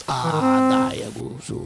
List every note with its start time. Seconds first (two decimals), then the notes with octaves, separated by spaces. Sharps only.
0.24 E3
0.32 D#3
0.41 C4